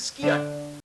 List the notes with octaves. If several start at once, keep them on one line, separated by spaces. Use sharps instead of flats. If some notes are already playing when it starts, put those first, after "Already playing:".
D3 D4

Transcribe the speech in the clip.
sekian.